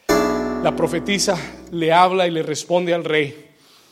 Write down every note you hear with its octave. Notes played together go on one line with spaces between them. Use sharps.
B1 D4 E4 G#4 D5